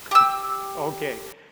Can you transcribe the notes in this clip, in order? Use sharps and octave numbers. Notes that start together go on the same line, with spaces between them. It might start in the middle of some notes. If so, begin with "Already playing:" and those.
G4 E6